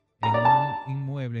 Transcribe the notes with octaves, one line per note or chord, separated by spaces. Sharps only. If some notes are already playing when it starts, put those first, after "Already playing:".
A#5
D5
A5